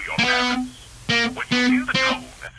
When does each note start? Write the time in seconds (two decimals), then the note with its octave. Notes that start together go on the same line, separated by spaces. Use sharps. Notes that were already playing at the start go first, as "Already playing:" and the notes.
0.19 A#3
0.24 B3
1.10 A#3
1.52 B3
1.95 C4